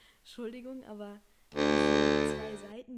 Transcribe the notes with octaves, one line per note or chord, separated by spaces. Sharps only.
D2